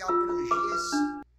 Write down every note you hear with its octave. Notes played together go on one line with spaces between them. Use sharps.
F4 E6
F4
B4 D6
B4
D4